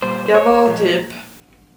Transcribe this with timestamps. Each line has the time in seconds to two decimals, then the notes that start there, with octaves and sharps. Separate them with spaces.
0.02 A#2 G3 C5
0.26 C5
0.35 C#5
0.67 A#2 F3 G#3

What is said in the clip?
jag var typ,